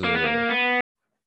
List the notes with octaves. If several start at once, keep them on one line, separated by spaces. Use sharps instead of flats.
A#3
B3
A#3
B3